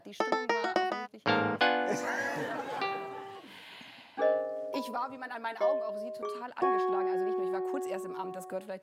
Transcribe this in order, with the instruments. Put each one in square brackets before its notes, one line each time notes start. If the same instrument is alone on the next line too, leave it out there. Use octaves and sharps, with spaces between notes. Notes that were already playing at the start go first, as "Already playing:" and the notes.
[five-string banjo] A4
A4
A#4
F#4
F#4
B3
[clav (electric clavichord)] A1 G#2 A#3 A#4 A5
B3 D4 F4 F#5 G#5
G4
[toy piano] C#4 D4 G#4 A#4 C5 D#5
B5
G4 D#5 C6 C#6
G#4 C#6
[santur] F#4 G#5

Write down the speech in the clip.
die Stimmung war offensichtlich. ich war, wie man an meinen Augen auch sieht, total angeschlagen. Also nicht nur, ich war kurz erst im Amt, das gehört vielleicht